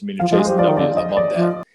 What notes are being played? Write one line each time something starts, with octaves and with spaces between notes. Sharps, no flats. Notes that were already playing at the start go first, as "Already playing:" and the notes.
F3 F5
F3 D#5
G#3
C5
G3
F3 D5
D#3
D3 D5
D#5
D5
F3